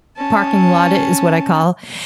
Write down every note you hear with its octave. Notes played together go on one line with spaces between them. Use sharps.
C#4 A5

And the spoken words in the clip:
parking lot it is what i call.